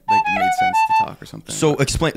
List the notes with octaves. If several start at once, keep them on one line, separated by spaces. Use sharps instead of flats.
A5
G#5
E5
F#5
F#5
A5
A5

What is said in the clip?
like made sense to talk or something. So explain.